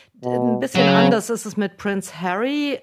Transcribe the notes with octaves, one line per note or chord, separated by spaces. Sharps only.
B2
C#3 F#3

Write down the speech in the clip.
Ein bisschen anders ist es mit Prince Harry.